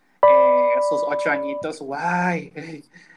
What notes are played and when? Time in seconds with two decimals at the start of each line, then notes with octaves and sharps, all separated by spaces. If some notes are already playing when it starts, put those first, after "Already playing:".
0.23 D5 B5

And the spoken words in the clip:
Eh, esos ocho añitos, guay.